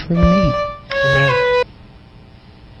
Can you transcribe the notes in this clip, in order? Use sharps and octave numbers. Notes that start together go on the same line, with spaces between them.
D5
C#5
B4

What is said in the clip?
from me. Amen.